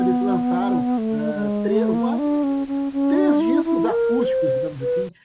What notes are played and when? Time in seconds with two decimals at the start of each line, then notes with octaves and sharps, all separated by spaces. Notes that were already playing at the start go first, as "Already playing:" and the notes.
Already playing: B3
0.98 A3
1.34 G#3
1.71 A3
1.94 A#3
2.19 D4
2.43 C#4
2.68 C#4
2.93 C#4
3.16 D4
3.40 E4
3.65 E4
3.90 A#4
4.22 B4
4.25 C5
4.81 B4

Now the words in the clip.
eles lançaram uh, uma, três discos acústicos, digamos assim,